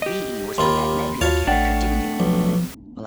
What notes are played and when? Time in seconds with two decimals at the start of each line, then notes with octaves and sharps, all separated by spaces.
0.02 G4 D#5
0.58 D#2 A#3 F4 B5 C6
1.21 D#2 F4 F#4 C#5 F5 A5
1.47 A1 A3 D4 F#5 G5 A6
2.20 B1 F3